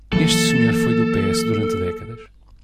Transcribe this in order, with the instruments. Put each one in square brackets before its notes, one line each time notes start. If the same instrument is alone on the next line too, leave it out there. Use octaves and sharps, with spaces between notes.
[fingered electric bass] E3 F#3 [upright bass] A#3 [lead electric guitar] A4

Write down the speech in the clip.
Este senhor foi do PS durante décadas.